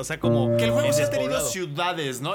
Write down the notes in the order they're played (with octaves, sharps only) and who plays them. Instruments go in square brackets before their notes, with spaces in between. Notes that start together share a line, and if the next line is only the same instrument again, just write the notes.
[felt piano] A#2 [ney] D5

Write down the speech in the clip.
O sea, como. Que el juego sí ha tenido ciudades, ¿no?